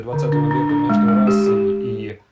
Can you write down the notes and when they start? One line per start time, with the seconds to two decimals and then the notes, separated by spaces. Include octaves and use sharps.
0.13 D3
0.32 D4
0.51 D4
0.69 D4
0.90 G#3
1.08 G#3
1.27 G4
1.46 G4